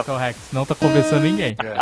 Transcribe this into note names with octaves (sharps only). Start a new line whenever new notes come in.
D#4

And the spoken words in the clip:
assim, ó. Então, Rex, não tá conversando ninguém.